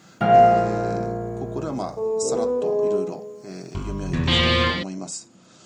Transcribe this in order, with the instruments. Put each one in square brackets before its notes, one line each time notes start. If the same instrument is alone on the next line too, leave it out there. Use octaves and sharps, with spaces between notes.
[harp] A#1 G#3 F5 F6
[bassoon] A3
C2
B3
G#3
[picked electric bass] G1
F1 E2
[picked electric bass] E2 A#2 [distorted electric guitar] F3